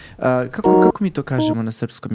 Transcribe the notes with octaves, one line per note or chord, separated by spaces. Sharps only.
F#3 D#4 F#4 A#4
D#4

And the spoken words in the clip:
Uh, kako, kako mi to kažemo na srpskom?